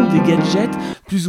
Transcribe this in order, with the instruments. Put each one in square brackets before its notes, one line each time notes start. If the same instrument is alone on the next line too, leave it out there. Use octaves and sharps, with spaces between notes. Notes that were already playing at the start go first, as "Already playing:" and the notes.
Already playing: [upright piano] G3 [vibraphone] C4 F4 C5 F5
[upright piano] F3
D#3